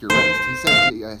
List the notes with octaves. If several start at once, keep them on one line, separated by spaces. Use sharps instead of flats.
C5
F5